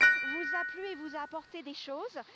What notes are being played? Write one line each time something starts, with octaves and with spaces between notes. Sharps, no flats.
F#6 A#6 D7